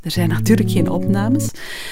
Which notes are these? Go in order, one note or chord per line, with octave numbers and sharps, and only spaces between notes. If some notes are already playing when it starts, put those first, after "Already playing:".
A2
F#3
C#4
A2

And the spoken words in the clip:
Er zijn natuurlijk geen opnames.